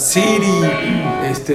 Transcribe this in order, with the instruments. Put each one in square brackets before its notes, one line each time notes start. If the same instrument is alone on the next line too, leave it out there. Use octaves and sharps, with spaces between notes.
[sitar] A2 C3 [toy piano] E5 [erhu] C#6
[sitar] G#3 A3 [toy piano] C#5 E5
[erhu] F#4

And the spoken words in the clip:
Siri, este,